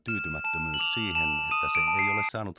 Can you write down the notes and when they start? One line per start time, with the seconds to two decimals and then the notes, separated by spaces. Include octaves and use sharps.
0.08 F6 E7
0.44 A5 E7
0.74 F#7
0.80 D6 F7
1.15 A5 E7
1.51 D#6 D#7
1.75 D7
1.88 A5
1.99 C7